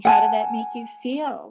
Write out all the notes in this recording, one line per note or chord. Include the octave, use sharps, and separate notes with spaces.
F#5 G#5 A5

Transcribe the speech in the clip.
How did that make you feel?